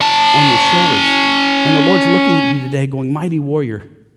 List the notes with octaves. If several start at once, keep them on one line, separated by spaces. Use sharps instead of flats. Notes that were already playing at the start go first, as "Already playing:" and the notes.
C#4 A5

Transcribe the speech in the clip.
on your shoulders. And the Lord's looking at you today, going, Mighty warrior,